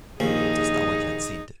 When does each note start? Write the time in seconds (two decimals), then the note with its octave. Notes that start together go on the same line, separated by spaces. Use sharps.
0.20 A#1 D#2 F3 D#4 G#4